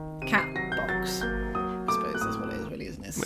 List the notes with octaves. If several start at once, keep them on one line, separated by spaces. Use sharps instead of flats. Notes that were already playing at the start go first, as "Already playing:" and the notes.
Already playing: D#3
C3 D#7
C7
F#3 A#6
G6
F#3 A6
A#3 G6
F#3 D#6
A3 D6
F#6
A2 D#6